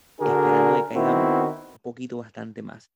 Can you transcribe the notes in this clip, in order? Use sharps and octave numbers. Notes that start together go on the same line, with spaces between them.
D3 D4 F#4 G#4 A#4
D#3 B3 C4 E4 F#4